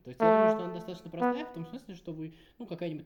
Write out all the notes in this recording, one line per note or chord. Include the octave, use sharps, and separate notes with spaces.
A3
B3